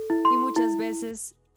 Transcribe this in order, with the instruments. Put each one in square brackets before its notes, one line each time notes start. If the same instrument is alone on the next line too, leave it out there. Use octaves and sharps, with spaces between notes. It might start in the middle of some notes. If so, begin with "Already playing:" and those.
Already playing: [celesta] A4
E4
C6
E4